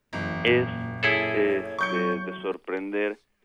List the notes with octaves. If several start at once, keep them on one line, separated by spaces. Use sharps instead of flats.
F#1 E2
A#2
E4 G#4 A4 C#5
F#3 C#6 G6 C#7